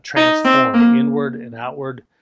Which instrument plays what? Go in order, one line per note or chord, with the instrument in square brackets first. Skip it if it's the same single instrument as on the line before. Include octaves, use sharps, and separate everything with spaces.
[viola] D#4
C4
A#3